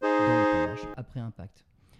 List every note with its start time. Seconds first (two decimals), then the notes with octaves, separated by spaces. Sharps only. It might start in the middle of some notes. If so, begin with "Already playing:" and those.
0.02 D#4 G#4 C5